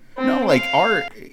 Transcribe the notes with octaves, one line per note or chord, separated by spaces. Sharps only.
C4
F5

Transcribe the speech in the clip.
no, like art